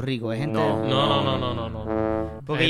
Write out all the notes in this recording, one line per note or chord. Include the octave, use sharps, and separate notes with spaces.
A2
A2